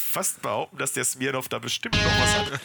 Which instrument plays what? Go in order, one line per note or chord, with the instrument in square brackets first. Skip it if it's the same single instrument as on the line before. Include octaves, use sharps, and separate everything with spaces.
[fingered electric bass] G#1 F2 G#2 [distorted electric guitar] G#3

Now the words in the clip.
fast behaupten, dass der Smirnov da bestimmt noch was hat.